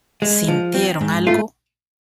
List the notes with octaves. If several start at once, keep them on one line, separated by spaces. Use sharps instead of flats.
G#3
F3
C4
G#2
A3 F4